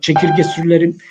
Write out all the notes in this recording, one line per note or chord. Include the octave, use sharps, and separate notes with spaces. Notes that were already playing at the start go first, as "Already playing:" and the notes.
G5